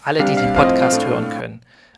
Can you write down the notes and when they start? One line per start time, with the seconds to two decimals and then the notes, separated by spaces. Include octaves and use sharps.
0.19 C3 G3 D4 F5
0.37 F5
0.56 A2 F3 C4 F5
0.64 D#5
0.83 F5
0.91 A2 A3 D4